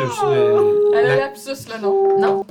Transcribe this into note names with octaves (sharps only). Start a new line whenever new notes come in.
G#4
G4